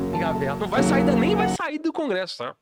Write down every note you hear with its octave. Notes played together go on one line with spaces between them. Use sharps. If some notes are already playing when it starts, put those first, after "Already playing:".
Already playing: F#2 C#3 F#3 A#3
A5
D#2 C#3 F#3 A#3
F#5